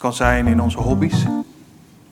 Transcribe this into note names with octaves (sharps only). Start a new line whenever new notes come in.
A#1
F2 A3 A#3
G#1 A2 C3
G2 C#3 G3
G#2 B2 D#3 F#3
A#3 D4